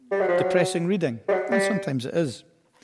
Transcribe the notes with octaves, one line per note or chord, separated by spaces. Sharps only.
G3
F#3
F3
F#3
G3
F#3
G3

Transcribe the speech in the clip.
depressing reading, and sometimes it is.